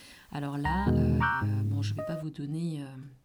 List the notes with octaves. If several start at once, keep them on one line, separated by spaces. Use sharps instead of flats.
C2 A#5 A#6
E2 B2 D#3 G#3
A#5 C#6 D6 E6 F#6 G6
G#2
D#5